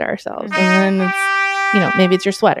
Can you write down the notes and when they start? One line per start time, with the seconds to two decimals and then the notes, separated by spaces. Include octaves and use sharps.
0.51 D#4
0.99 G4